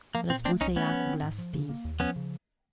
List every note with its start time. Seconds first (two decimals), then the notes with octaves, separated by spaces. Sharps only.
0.14 F3 A#3
0.30 A#2 C4
0.45 A3 C4 D4
0.61 C2 C#4 D#4
0.76 A3 B3 C#4
0.92 F3
1.07 C4
1.23 G#2
1.38 F3
1.53 C#3
1.69 A#3
1.85 D#2
1.99 F3 B3 C#4
2.16 C#3